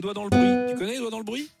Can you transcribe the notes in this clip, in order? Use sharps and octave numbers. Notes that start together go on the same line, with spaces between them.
B3